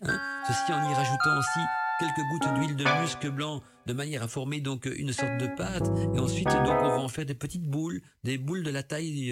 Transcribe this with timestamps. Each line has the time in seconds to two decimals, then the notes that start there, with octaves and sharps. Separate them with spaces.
0.09 C#4 G6
0.42 G5
0.85 C5
1.20 F#5 D#6 F6
1.47 A5
2.41 C#4 D#4 A#4
2.85 C3 B3 D5 F#5 G#5 D6
5.18 C#4 G#5 B6
5.62 A#1
5.79 G#1 E3 F#3
6.45 C#2 B3 D#4 G4 F#5 G#6
6.68 B3 C4 D#4 G#4 E5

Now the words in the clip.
Hein. Ceci en y rajoutant aussi quelques gouttes d'huile de musc blanc de manière à former donc une sorte de pâte. Et ensuite donc on va en faire des petites boules des boules de la taille